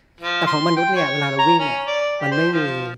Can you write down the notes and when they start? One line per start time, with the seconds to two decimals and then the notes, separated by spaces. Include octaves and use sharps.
0.21 F3
0.47 C6
0.76 G5
0.96 C#5
1.39 A#5
1.59 C#4
1.87 D5
2.20 G4
2.32 C5
2.53 F3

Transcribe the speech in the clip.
แต่ของมนุษย์เนี่ยเวลาเราวิ่งเนี่ยมันไม่มี